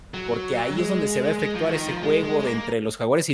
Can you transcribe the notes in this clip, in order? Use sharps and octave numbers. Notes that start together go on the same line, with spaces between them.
F#3
G#3
G#3
F3
D#3
F3
G#3
G#3
G#3
A#3